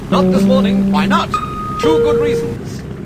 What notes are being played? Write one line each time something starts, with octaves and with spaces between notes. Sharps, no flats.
F#3
G3
D#6
A#4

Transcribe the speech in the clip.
Not this morning. Why not? Two good reasons.